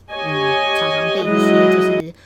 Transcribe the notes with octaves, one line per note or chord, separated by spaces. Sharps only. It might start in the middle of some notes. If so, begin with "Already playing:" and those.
G4 C#5 D#5 G#5
F#3 G#3 E4 D#5